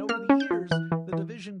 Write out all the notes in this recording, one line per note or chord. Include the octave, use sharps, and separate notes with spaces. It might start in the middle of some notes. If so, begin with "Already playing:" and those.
Already playing: C#4
A#3 F6
C#4
G6
F3
E3 F#6
E3
E3